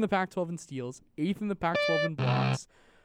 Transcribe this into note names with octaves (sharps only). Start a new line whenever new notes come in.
D5
C2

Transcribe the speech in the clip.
the Pac-12 in steals, eighth in the Pac-12 in blocks,